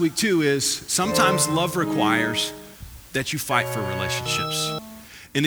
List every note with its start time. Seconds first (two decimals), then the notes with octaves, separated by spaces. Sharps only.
1.04 E2 D3 C5
1.78 G3 D#4 G#4
3.51 B2 C#5
4.26 D#3 E6
4.65 A3